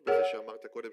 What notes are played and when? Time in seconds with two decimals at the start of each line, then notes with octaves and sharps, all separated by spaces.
0.07 G#4 A#4 C#5 F#5